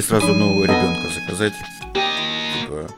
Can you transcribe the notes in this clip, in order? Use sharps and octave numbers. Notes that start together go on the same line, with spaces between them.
F3 D4 D#4 G#5
B3 A4 D#5
A#3 G4 D#5